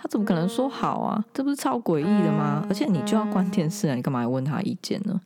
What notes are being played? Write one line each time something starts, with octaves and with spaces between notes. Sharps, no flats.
A#3
G#3
G#3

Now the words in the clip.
他怎么可能说好啊？这不是超诡异的吗？而且你就要关电视啊，你干嘛要问他意见呢？